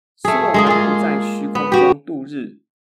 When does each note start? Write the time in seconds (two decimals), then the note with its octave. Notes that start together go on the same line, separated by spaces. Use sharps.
0.25 A3 G#4
0.54 G#3 A#3 G#4
0.67 F4 G#4
1.55 B3
1.72 F#4 G4